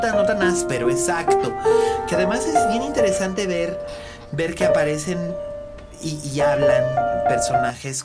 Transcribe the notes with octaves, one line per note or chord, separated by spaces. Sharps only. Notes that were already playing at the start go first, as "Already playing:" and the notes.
Already playing: F5
D#5
F4
F4
G4
A4
A#4
D#5
F5
D5
D#5
D5
D5
D5
D#5
F5
F5
F5